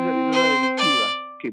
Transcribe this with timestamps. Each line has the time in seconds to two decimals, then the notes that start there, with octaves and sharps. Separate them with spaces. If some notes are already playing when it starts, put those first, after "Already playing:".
Already playing: C4
0.32 C5
0.77 D5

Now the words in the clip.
se va a una ola delictiva, que